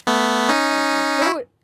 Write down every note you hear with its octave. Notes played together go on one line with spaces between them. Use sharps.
A3 B3
C#4 D#4
E4